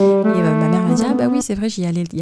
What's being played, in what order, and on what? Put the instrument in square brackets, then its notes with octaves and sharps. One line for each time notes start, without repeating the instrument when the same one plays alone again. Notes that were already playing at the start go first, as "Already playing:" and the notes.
Already playing: [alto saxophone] G3
A3
B3
A3
B3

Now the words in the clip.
Et euh, ma mère m'a dit Ah, bah oui, c'est vrai, j'y allais il y